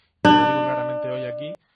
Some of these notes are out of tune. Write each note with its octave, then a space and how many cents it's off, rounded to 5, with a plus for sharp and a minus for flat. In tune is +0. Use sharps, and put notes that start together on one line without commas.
D4 +30